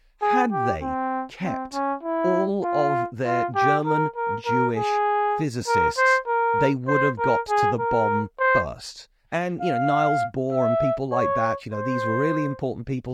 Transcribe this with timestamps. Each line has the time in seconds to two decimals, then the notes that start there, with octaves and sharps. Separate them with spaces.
0.22 G#4
0.52 G4
0.82 C4
1.43 C4
1.73 C#4
2.03 E4
2.64 F4
3.25 F4
3.55 G4
3.85 A#4
4.16 A#4
4.46 A#4
4.76 G#4
5.67 A#4
5.97 C5
6.27 A#4
6.88 C5
7.18 A#4
7.49 G#4
7.80 A#4
8.40 C5
9.61 F5
10.52 E5
11.12 C#5
11.74 C5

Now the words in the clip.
Had they kept all of their German Jewish physicists, they would have got to the bomb first. And, you know, Niels Bohr and people like that, you know, these were really important people.